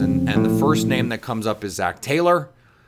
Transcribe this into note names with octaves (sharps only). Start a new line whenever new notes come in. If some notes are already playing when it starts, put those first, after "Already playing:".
Already playing: F1 F2 C#3 C4
A#1 A2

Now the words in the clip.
And, and the first name that comes up is Zac Taylor,